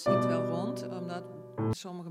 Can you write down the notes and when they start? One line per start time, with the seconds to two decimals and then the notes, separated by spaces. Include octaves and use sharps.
0.06 B2 G3 D5
1.58 A2